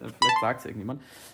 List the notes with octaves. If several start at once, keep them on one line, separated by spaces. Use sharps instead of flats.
B5
A5
C6